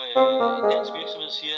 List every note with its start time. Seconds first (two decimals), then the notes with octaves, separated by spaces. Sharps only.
0.16 C4
0.40 A#3
0.63 G#3